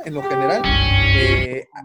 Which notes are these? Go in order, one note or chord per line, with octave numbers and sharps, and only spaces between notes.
G4
F#1 C2 G2 C#4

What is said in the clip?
En lo general. Eh.